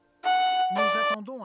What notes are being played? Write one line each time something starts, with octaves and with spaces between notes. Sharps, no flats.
F#5
D5